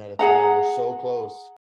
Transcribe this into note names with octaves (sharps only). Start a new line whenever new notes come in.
G#4 F#5 A#5